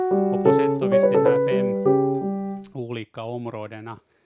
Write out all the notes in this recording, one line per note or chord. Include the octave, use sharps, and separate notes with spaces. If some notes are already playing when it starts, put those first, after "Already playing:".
Already playing: F#4
G3
C#3 A4
G3
C#5
B4
C#3 A4
B4
G3
C#3 G4
G3